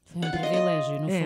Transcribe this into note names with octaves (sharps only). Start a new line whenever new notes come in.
F#5
F4
D#5
D#5